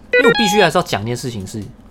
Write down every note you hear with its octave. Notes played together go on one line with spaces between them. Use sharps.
B4
A#4
G#5